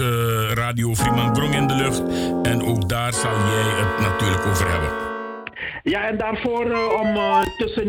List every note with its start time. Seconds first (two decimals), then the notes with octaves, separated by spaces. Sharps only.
0.98 F1 C#3 A#3 G#4
1.53 A1 G3 G4
1.80 F2
3.12 A3 A#3 C#4 F#4 B4
6.73 C6
6.88 A4
7.00 E5
7.17 E5
7.30 A5
7.42 A#5